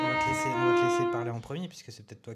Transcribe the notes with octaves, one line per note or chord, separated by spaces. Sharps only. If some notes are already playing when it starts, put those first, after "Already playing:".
Already playing: D#4
F4